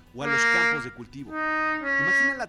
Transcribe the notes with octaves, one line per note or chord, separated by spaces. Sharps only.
A#3
D#4
C#4